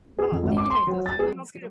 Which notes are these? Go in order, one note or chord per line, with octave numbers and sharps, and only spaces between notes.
G#4
F2
G#1
D6
C6
F#3
A6
G#4